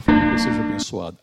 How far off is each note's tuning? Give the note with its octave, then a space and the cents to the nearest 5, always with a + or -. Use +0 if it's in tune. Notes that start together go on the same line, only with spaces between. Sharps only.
A#3 -30 D4 +35